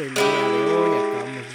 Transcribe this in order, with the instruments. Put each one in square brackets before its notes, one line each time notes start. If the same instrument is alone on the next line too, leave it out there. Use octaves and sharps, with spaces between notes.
[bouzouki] G#3 E4 G4